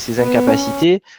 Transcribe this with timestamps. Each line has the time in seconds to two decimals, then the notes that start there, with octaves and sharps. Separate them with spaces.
0.19 B3
0.47 C#4